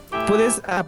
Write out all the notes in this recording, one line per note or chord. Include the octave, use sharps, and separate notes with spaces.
A2 A3 G4 E5 G#5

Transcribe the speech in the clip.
Puedes,